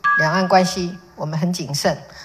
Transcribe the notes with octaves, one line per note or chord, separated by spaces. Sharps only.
D6 G#6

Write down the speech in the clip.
两岸关系，我们很谨慎，